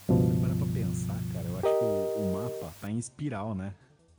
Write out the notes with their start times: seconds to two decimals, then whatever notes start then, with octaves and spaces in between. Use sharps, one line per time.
0.09 C#2 G2 B2 F3
1.63 G4 A#4 D#5